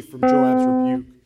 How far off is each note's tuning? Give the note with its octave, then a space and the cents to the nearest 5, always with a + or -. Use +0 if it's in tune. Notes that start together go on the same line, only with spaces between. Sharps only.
C4 -40